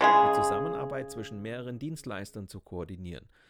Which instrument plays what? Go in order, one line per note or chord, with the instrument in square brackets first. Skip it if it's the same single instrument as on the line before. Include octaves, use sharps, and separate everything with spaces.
[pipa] C#3 G#3 G#4